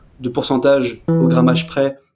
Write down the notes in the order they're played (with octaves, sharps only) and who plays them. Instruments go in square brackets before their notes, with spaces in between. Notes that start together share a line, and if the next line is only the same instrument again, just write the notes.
[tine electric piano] E3